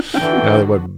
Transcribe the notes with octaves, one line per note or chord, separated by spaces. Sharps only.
D3 E3 F#4 G5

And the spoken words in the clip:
now that what